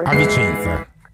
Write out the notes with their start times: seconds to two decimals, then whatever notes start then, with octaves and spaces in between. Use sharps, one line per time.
0.12 G#2 E3 G#3 C7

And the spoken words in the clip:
A Vicenza.